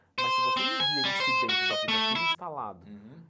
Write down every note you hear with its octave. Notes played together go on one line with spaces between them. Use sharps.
C5
C4
G#5
G3
C5
F#4
D#5
A3
E4